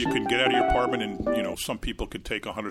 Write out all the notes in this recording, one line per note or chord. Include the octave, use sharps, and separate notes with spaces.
C#4 E4 G4 A5
G5
C#4 E4 G4 G5
F#5
E5
F#5
B3 E4 G4
B3 E4 G4 D5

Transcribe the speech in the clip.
you can get out of your apartment and, you know, some people could take 100